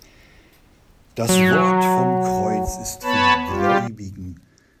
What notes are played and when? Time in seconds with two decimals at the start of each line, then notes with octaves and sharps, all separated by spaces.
1.29 F#3
3.03 B3 B4 C#5 A5 B5
3.49 G3 F4 G4